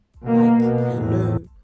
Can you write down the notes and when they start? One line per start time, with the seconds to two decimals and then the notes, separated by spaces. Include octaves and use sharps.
0.23 B2 A#3
0.57 B2
0.94 E2 A2